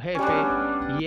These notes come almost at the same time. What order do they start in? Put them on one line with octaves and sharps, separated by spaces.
C#4 G3 D4 B3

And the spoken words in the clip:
jefe y